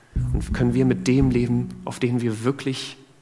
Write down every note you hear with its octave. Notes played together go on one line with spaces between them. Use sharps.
B2
E3
F#3
F#3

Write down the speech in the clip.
und können wir mit dem leben, auf den wir wirklich